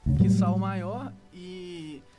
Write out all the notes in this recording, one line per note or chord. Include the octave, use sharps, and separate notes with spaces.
D2 C#3
A2 F#3 G3